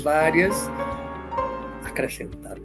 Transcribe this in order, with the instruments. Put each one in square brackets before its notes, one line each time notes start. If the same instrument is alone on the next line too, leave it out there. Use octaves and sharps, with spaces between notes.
[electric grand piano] C3 D#3 A#3 C#4 [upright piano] A#4 A#5
[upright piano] C5 C6
C#5 C#6
A#5
C5 C6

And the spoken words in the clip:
várias acrescentaram